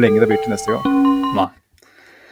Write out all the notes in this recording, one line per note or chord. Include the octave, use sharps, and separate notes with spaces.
A4
G5
C#6
C#4
C6
C6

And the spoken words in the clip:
lenge det blir til neste gang. Nei.